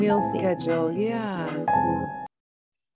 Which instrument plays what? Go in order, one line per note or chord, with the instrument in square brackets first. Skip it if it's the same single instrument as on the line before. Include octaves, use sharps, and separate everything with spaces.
[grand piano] A5
[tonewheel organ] A2 G#3 C4 E4 [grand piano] G#5
[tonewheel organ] C3 E3 B3
B2 G#3 C4
E3 B3 D4 G#4
[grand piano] G#5
[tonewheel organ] F2 C3 G#3 C4 [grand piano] A5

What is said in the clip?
Meal schedule, yeah. Mm.